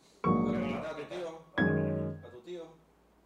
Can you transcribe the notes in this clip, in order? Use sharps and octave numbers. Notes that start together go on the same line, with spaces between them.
A#1 G#2 F#3 A#3 C#6
F#2 D#3 G#3 C#4 G#6